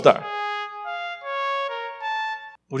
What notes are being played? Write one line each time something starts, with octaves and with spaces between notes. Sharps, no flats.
G#4
F5
C#5
A#4
A5